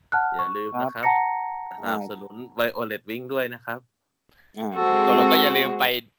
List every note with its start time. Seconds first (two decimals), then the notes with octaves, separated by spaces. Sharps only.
0.12 F#5 A5 F6 F#6
0.39 C#6
1.03 F#5 A5 A#5 A#6 C#7
4.75 G#3 C4 F#4 A4